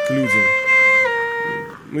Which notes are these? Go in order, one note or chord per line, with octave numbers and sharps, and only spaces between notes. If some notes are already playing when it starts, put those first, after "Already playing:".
Already playing: D5
C5
C5
A#4